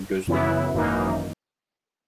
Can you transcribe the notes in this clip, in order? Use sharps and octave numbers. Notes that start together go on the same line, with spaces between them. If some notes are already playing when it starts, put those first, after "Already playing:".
F#2 C#3 E3 B3 E4
G#1 F#2 E3 A#3 D#4